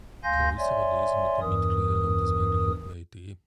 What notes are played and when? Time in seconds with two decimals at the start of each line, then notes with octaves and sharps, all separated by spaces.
0.24 D2 F5 G#5 C6 G6 A#6
0.58 C#5 D5 E5 G#5 C6
1.41 E2 G2 E3 A#4 D#6